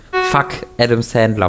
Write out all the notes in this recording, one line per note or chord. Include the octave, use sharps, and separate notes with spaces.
F#4